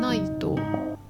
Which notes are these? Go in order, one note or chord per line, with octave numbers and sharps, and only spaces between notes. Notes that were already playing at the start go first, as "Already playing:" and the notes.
Already playing: D#4
E2 C#3 F#3
E1
E2 C#3 F#3
G#2 D#4
E3
C4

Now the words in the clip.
ないと